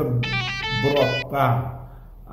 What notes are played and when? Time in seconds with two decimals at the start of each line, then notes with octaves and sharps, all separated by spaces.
0.24 A4
0.32 G4
0.40 F#4
0.47 G4
0.63 A4
0.97 A4
1.01 B4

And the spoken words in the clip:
a brotar